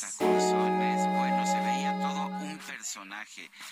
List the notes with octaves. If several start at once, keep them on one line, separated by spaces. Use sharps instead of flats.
F#3 A3 D#4 F#4 G#4